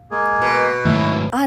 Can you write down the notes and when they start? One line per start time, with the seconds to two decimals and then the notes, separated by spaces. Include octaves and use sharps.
0.11 G#3 A#3 G#4
0.42 B2
0.85 G#2 D#3 F#3 A3 E4